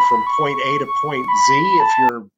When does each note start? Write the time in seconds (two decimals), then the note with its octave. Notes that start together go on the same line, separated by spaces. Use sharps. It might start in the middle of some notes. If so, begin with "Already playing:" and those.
Already playing: B5
0.27 C#6
1.28 B5
1.80 A5